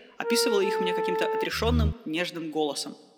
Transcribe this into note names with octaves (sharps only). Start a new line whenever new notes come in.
A#4
A4
D#2